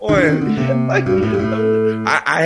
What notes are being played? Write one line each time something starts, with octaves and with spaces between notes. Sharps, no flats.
D#3 D4
D3
D4
D#3
C4
D3 A3
C3 A#3
G2 F#4
G2
A2
G4
G2
A2
A4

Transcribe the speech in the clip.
on. Like, I, I